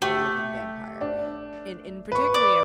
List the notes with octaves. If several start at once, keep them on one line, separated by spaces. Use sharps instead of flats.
A3 G4
D4
B4 C#6
D5